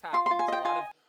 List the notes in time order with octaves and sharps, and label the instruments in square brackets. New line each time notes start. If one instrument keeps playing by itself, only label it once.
[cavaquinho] F4 C6
C6
F4
G#5
D#5 G5
F4 G#5